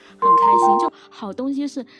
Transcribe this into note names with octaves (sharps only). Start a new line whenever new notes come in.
A#4 C6
A#5
F4
G5